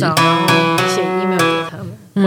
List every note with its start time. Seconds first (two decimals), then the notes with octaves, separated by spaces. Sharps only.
0.17 E3
0.48 E3
0.78 F#3
1.39 E3